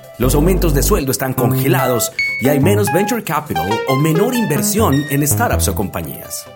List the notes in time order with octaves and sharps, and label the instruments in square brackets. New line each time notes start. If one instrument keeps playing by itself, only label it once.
[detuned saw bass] G1
[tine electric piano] C3
E5
C#7
C4
G#2
G#5
[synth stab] G5
A#4
C6
G#4
A5
G#3
F#2
A#6
G#2
E2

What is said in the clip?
los aumentos de sueldo están congelados y hay menos venture capital o menor inversión en startups o compañías.